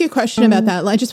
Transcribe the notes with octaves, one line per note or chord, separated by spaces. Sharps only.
A3